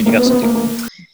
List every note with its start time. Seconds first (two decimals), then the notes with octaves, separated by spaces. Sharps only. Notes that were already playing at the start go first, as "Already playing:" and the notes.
0.06 A#3
0.18 B3
0.26 C4
0.31 B3
0.43 A#3
0.55 A#3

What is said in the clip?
universités.